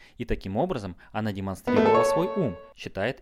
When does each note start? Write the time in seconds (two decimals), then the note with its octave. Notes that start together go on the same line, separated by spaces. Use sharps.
1.67 B3
1.76 A3
1.85 A4
1.95 C#5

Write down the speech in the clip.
И таким образом она демонстрировала свой ум, считает